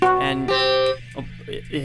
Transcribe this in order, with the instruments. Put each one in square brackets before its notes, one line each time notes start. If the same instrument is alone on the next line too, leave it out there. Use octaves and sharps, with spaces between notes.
[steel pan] F#4
[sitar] C4 G4